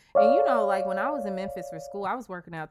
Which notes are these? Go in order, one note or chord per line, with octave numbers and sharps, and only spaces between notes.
C#5 D5 F5